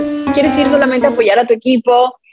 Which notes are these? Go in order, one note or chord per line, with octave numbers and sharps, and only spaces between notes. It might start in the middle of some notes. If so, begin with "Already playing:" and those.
Already playing: D4
C#4
C4
C4
B3
A#3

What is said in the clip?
quieres ir solamente a apoyar a tu equipo.